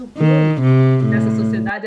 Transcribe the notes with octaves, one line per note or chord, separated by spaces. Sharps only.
D#3
C3
A2